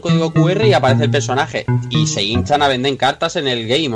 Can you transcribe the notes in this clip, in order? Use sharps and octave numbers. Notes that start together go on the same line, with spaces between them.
E3
D#3
B2
A#2
B2
D#3
F#2